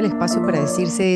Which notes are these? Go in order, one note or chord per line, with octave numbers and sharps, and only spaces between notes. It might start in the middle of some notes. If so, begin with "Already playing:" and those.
Already playing: A#3 D4 E5
A#3
F3 E5
D5
A#3 C#5
D5
A#3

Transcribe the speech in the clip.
el espacio para decirse